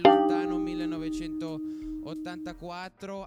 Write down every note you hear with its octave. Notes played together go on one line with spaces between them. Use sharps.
D4 D#4 G4 F5